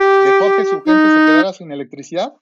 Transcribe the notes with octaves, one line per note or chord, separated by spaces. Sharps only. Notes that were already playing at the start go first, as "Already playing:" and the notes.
Already playing: G4
D#4